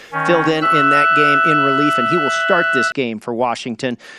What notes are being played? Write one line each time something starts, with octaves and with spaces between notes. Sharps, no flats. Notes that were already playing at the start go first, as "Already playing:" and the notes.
D#3 C#4
E5 E6 F#6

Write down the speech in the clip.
filled in in that game in relief, and he will start this game for Washington